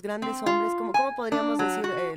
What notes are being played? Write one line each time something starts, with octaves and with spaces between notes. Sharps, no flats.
C4
F4
G#5
D4
F#3
F#4